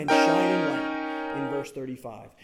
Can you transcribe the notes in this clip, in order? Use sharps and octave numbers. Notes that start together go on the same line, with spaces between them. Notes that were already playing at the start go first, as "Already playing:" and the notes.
C#4 D#4 A#4 G5